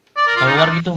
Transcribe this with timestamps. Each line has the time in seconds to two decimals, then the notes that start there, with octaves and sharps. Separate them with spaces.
0.16 D5
0.27 A#4
0.36 F4
0.47 D#4
0.57 D4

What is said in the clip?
keluar gitu.